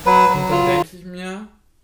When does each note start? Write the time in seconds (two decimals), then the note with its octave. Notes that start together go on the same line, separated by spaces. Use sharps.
0.06 F#3 B4
0.29 F#3
0.51 F4